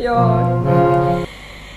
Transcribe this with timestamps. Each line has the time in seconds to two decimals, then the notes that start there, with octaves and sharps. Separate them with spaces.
0.12 B2 F3
0.62 C#3 F3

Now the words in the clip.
Йоо.